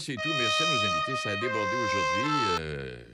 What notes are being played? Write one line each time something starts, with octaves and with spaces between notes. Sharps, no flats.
D#5
D#5
C5
A4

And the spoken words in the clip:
c'est tout. Merci à nos invités. Ça a débordé aujourd'hui. Euh,